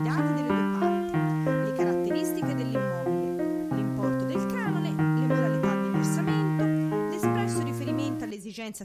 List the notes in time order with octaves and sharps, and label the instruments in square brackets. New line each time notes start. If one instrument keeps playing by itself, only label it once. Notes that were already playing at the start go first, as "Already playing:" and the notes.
Already playing: [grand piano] D#3
D4
G3
F4
D#3
C4
F3
D#4
C3
C4
F3
D#4
C3
C4
G3
D#3
D#3
C4
G3
D#3
D#3
D#4
G#3
A#2
A#2
D#4